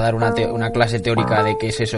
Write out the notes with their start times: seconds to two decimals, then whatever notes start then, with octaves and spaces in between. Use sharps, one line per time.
0.22 A#3
1.17 B1
1.37 A4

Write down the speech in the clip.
dar una, te- una clase teórica de qué es eso